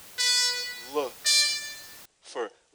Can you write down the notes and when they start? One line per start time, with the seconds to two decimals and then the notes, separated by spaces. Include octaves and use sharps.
0.18 B4
1.25 D5